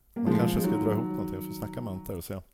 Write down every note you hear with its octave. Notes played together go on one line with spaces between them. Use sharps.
A#3
F3 G#3
G#3
D#3 F#3